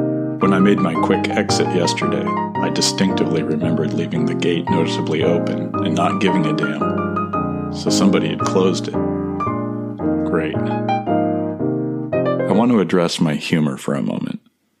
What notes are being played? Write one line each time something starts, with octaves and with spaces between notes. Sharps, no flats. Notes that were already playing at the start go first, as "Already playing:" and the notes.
Already playing: C3 D#3 A#3 D#4
C3 D#3 G3 D6
D#6
D6
G2 D#3 G#3 C6
G#5
G5
A#2 G3 A#3 D4 G5
G#5
A#5
G#2 F3 G#3 D6
C6
A#5
C3 G3 D4 A#5
G#2 F3 A#3 D4
A#2 G#3 D#4
C3 F3 C4
A#2 G3 D4 A#5
A#2 F3 G#3 C4 D#4
G#2 G3 D4 D#6
D#6
D6
D#3 G#3 D4 A#5
D6
F6
G2 F3 G#3 D#4 D#6
D6
D#6
F2 D3 G#3 D#6
G#2 D#3 G#3 C4
A#2 G#3 D4 D#6
F2 D3 G3 D4
D6
A#2 G#3 D4 C6
F2 D#3 A#3 D#4
A#2 G#3 D#4
G#5
G5
G#2 F3 A#3 D#4 F5
C3 D#3 A#3
C3 F3 C4 D#4 D#5
D5
C5
A#4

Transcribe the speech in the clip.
When I made my quick exit yesterday, I distinctively remembered leaving the gate noticeably open and not giving a damn. So somebody had closed it. Great. I want to address my humor for a moment,